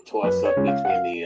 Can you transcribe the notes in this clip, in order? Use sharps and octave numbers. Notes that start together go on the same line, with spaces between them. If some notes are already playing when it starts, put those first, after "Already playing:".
F#2 B4
C#5
C#3 G#3 C#4 F4
F5
F#5
F5